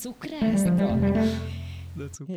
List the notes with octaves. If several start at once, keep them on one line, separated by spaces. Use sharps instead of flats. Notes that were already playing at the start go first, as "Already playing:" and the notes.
A3
G3
F3
G3
F2 C3 A3
G3
A3